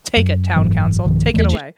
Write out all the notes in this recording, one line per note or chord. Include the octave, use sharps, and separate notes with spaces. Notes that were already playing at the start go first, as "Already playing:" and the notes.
F#2
F#1 G#2 E3 F#3
B1 G2 D#3 F3
E2 E3 A3